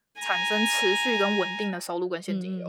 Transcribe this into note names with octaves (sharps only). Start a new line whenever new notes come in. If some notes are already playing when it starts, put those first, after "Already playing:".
G#5 A#5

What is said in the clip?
产生持续跟稳定的收入跟现金流。